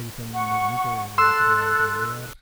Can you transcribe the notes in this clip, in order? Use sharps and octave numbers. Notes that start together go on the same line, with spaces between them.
F#5 C#6
A4 C6 E6 F#6